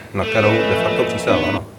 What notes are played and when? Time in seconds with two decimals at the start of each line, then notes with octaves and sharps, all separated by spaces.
0.23 A3
0.42 C#4 B4 D#5
0.78 F3
0.91 A#3
1.29 B3 D4 D#4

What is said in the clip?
Na kterou de facto přísahal, ano.